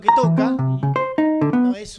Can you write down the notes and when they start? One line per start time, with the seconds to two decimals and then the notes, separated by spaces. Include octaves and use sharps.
0.08 A#5
0.23 E3
0.38 C4
0.59 C3
0.83 C#3
0.96 C5
1.18 D#4
1.41 D3
1.53 B3